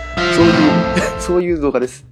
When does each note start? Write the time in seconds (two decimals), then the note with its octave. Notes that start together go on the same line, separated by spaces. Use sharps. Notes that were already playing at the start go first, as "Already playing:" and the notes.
Already playing: E5
0.17 F3 E5
0.40 A2 C5
0.53 F2
0.64 A4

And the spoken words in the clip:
そういうそういう動画です。